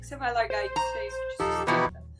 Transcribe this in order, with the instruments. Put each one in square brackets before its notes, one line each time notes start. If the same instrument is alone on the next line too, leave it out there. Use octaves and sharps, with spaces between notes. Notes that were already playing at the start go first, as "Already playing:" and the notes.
[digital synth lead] C5
[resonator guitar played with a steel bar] A#5
[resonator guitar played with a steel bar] F3 [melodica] D#4 A4 [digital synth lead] G4
[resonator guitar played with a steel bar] E2 B2 F3 [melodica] D#4 E4 G4 [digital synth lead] B4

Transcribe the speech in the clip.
que você vai largar isso é isso que te sustenta?